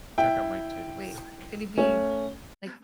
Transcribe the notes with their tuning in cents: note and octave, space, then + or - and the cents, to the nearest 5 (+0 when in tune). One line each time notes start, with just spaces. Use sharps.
E4 +0 G5 +0
A3 +15 C#4 +0